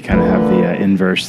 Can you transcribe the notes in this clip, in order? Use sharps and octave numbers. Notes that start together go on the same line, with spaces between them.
A#2 D3 E3 A3 B4